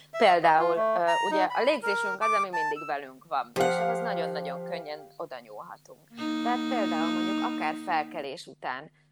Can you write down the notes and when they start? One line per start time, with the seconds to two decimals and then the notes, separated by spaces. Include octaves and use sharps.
0.14 E5
0.43 D#5
0.59 F4
0.76 A3
1.08 A#5
1.31 D#4
1.50 B5
1.83 A#4
2.22 D6
2.53 A5
2.76 E6
3.56 F3 G4 F5 F#5
6.14 A#3 D#4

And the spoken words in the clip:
Például uh, ugye a légzésünk az, ami mindig velünk van, és ahhoz nagyon-nagyon könnyen oda nyúlhatunk. Tehát például mondjuk akár felkelés után